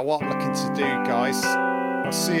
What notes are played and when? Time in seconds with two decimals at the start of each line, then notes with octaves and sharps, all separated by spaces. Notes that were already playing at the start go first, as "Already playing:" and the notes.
0.21 D3 G3 C4 G4 C5
0.82 G3 B3 D4 G4 B4
1.42 F#3 C4 G4 B4
2.05 E3 G3 B3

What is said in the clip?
what I'm looking to do, guys, I'll see